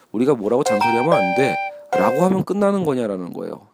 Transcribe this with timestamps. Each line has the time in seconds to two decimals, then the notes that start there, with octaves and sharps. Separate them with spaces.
0.66 C5 F#5
0.81 G5 A#5
1.12 D5 G5
1.93 C5 F#5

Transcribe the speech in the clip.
우리가 뭐라고 잔소리하면 안 돼라고 하면 끝나는 거냐라는 거예요.